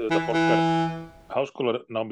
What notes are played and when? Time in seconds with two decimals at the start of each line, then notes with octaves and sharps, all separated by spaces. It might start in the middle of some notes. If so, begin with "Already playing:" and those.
0.11 E3
0.33 E3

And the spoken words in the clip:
þetta borgar háskólanám